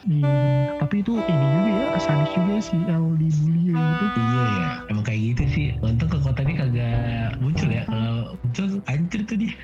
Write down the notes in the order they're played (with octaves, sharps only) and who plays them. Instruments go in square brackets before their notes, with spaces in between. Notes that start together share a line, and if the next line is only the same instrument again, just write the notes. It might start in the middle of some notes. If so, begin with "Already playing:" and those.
[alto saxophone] D4
[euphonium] G2 [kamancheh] E4
[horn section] B3
[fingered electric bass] D2 G2 A#2 D3
D#1 B2 D3
F#1 B1 A#2 C#3
F#2 D#3 G3
A3